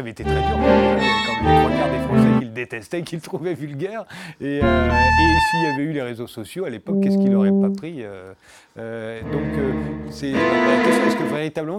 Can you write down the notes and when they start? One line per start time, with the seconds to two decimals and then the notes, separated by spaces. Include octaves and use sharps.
0.23 D2 A2 G4
0.60 G#3 A#3 C#4 D4 G4 C5
1.01 A5 C#6 E6 A#6
1.42 D#2 D#4 G4 A4
1.72 C4 E4 D5
2.07 C3 G3 A3 B3
4.61 D#1 A#3 F4
4.92 A5
6.87 G3
9.22 D2 D#3
10.33 A3 B3 E4 F4 A#4 B4